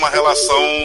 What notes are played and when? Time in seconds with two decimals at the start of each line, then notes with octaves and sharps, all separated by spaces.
0.13 F#4 D5
0.20 A4
0.28 F#4
0.35 A4
0.42 F#4
0.49 A4
0.57 F#4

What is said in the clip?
uma relação